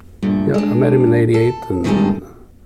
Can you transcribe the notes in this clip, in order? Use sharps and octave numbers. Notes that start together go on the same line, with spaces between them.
G2 A#2 A3
G#3 D4
A4
C3 D#3 G3 G#3 G#4 A4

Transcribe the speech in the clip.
Yeah, I met him in 88, and